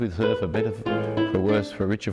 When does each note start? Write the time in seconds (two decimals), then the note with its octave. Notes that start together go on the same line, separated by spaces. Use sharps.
0.23 B4
0.54 A4
0.85 A2 E3 G#3 F4
1.17 E4
1.49 D4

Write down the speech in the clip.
with her for better, for worse, for richer,